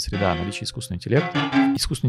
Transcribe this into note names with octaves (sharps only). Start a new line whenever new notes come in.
F3
F3
C#3
C3